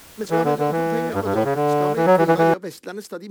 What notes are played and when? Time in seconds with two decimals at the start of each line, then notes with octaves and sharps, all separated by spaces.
0.30 E3
0.44 D3
0.58 D3
0.72 E3
1.14 G2
1.24 G2
1.34 A2
1.44 C#3
1.55 D3
1.97 E3
2.06 F#3
2.17 E3
2.28 E3
2.38 E3